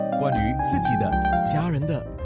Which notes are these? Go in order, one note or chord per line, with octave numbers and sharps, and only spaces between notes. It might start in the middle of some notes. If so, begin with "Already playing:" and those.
Already playing: A#2 G3 C4 D#4 C#5 D#5 G5
C4 F5
D#4 G5
C#3
G#5
F3
G5
G#3
F3 G5
G5
F3 F5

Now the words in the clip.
关于自己的、家人的、